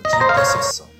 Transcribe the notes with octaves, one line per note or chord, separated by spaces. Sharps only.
D#5
A#5
C5
F5
C#5